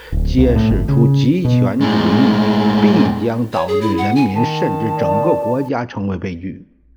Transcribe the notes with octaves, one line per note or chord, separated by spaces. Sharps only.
D1
C2
A2
G1
C#3
B2
A2 G#3
C#5
G#4
E4
F#5
G#5
D#3 A5
D5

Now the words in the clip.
揭示出极权主义必将导致人民甚至整个国家成为悲剧。